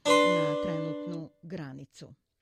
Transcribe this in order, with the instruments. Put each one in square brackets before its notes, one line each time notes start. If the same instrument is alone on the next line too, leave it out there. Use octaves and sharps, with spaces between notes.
[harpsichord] D4 B4 C6